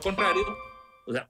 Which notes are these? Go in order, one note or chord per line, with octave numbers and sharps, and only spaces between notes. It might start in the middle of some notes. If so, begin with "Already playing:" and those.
C5 D6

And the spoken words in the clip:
contrario, o sea,